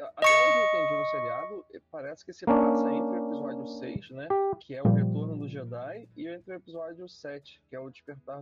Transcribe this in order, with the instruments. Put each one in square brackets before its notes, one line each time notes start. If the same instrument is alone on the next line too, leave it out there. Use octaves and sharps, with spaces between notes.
[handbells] D#5 C#6 C#7
[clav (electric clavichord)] A#3 C#4 D4
G4
[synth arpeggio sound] A#2 F3 G3